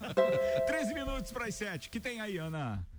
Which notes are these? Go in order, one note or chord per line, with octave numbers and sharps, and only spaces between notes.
C5 E5